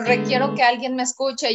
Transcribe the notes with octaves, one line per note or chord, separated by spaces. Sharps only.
D3 G#3 A3 B3